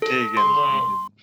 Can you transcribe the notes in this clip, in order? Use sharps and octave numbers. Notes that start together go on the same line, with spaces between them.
A4
C6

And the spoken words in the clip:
igen, igen.